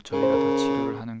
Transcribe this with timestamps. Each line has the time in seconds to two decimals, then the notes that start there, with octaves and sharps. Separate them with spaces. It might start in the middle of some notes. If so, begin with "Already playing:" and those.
0.13 C#3 A#4
0.23 C5
0.34 A#4